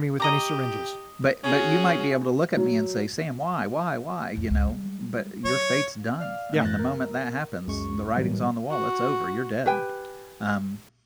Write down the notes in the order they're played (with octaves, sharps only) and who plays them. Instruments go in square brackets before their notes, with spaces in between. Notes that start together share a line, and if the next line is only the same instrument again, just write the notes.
[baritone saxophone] G4 [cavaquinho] D#5 A#5 D6
[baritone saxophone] C#4 [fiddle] F#4 G#4
[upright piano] F#3
[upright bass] A1 F2
C#2
G3 G#3
[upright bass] F#3 [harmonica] C#5
[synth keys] D5 F5 F6
F#2 E3 F#6 G6 A6 A#6
A#4
C#2 F#2 G#3 C#6
A2 D#3 E3 F#3 G3
[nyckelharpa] F#4
[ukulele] G4 B4 G5 G#5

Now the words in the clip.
me with any syringes. But but you might be able to look at me and say, Sam, why, why, why? You know, but your fate's done. I yeah. mean, the moment that happens, the writing's on the wall. It's over. You're dead. Um,